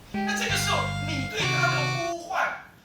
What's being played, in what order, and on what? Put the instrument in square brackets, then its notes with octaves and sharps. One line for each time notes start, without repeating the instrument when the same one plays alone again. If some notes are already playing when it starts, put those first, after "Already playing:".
[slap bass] G#3 [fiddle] G4
[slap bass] G1 [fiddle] F5
[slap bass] C3 D#3 [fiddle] F#4 D6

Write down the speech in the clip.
那这个时候，你对他的呼唤，